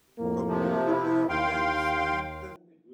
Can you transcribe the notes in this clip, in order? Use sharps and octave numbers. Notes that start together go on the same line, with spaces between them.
F2 A2 A#3
C3 F3
E4
D#2 F5 G5 C6